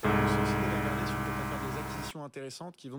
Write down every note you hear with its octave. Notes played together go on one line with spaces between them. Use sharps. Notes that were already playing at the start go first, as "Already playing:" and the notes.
C2 G#2 G#4 A4